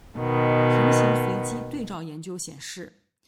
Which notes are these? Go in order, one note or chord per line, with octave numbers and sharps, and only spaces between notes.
B2 D#3 B3